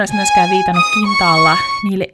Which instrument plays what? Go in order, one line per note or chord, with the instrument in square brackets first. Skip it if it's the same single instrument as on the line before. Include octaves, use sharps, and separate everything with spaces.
[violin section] G#5
D#6
C#6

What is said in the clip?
olisi myöskään viitannut kintaalla niille